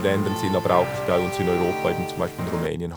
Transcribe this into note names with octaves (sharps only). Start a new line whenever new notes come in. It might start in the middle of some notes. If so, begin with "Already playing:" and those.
Already playing: A2 F3 A3 C4
A4
C2 C3 G3 D4 G4
G4
D3 A3 D#4
A#2 A3 C4 D#4